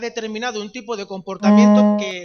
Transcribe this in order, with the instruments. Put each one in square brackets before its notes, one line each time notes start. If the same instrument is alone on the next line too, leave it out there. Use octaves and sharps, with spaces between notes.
[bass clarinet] G#3